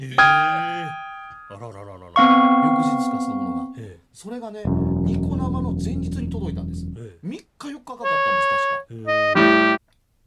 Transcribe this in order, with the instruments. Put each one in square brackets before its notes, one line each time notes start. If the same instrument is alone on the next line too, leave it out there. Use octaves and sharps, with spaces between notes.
[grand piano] G5 D#6 F6 G#6
[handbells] B3 C4 F5 C#6
[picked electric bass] E1 F#2
[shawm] C#5
D#5
[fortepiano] A2 G3 [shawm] G4